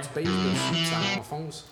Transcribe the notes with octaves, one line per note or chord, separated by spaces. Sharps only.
F#2
C3 E4
E3
G3